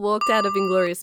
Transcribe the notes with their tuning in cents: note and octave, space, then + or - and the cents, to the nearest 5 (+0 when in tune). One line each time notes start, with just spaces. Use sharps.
D6 +20